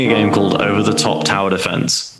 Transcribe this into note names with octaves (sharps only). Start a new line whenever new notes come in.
D3 D#3 A#3